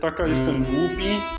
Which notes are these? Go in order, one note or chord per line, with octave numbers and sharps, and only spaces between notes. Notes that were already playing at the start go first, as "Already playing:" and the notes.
C3
F#4
E4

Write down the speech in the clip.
taka, jestem głupi,